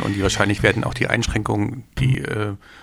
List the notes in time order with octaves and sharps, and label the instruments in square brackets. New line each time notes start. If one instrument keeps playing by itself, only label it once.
[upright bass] A2
B2
D#3
C3